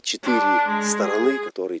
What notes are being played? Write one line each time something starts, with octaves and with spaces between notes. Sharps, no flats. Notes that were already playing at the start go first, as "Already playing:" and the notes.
D4
G#3
G#4